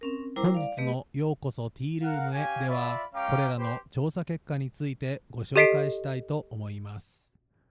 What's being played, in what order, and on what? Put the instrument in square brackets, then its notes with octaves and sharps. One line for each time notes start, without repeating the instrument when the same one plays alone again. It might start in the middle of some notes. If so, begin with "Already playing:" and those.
[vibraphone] C4 C#4 A#4
G3 E4 A#4 C5 A#5 D6
D5 F5
A3 G4 B4 D#5
[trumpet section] A#4 F5 F#5
C#4 G4 F5 G#5
F4 D5 E5 F5 B5
G#3 C#4 F5 G5 A#5 D6
G4 B4 C5
[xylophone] G4 A4 D#5 B6 C7 D7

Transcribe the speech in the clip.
本日のようこそティールームへではこれらの調査結果についてご紹介したいと思います。